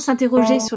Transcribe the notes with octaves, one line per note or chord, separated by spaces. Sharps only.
A3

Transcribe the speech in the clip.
s'interroger sur